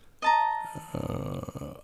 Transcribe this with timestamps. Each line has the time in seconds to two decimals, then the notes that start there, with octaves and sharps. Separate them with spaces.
0.22 D#5 A5 A#5